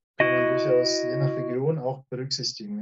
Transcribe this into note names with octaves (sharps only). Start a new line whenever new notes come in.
E4 F#4 D#5